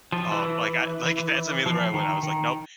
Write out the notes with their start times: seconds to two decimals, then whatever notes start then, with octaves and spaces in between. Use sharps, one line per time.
0.12 F3
0.32 E3
1.66 F3
1.94 D#3
2.23 D#3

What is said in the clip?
Um, like I like that's immediately where I went. I was like, nope.